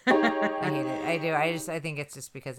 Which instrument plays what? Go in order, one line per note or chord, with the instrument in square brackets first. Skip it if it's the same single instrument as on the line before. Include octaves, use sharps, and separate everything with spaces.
[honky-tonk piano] D#4 G4 G#4 C#5